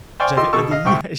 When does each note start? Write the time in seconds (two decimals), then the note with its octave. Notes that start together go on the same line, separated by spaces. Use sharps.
0.20 C5 D5 F5 G5 G#5 C#6
0.37 F4 G4 A4 D#5 C6 E6
0.53 B2 G#4 A4 C#6 E6
0.71 D#5 F5
0.85 C2 G#2 G5 C#6